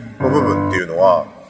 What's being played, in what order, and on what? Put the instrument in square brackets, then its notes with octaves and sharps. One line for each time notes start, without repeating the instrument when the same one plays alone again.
[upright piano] G1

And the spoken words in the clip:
の部分っていうのは、